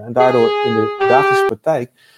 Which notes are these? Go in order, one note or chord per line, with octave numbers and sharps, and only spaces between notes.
G#4
G4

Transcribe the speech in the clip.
En daardoor in de dagelijkse praktijk